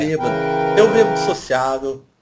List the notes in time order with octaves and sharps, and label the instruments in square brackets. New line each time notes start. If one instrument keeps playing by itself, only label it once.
[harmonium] C#3 E3 A#4 B4 G5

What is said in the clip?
bêbado. Tem o bêbado sociável,